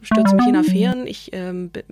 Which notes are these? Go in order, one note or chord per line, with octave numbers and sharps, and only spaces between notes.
A3
G3
B3
D#4
F#3